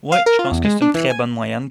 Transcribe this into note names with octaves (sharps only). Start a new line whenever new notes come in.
F5
A#4
F4
E2
G#3
D4
E3
G#5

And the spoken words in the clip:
Oui, je pense que c'est une très bonne moyenne.